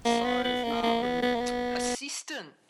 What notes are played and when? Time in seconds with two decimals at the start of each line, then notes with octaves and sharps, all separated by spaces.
0.05 A#3
0.24 B3
0.44 B3
0.64 A#3
0.83 A#3
1.02 B3
1.22 B3
1.35 A#3
1.41 B3